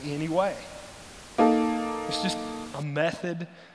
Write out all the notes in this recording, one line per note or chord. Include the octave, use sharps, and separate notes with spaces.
A#3 D#4 A4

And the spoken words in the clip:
any way. It's just a method